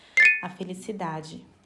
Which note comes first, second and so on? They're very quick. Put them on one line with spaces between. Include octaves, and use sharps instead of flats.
C7 A6 C#7 D#7